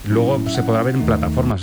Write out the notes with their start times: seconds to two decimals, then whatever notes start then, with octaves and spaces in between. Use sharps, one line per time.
0.10 A2 F#3 C#4 E4
0.46 E5
0.55 F#5
1.00 D#2 D#3 A3 D#4